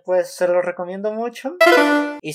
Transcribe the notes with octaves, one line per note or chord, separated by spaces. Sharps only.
E5
F4
B4
D4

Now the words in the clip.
pues se lo recomiendo mucho. Y